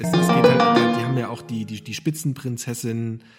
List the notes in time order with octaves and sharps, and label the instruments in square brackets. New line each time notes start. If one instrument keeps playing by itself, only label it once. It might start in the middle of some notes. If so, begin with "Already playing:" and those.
[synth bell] F3
[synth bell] D#3 [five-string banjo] F4
[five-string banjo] A#3
B4
A#3
F4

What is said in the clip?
Es, es geht halt, da, die haben ja auch die, die, die Spitzenprinzessin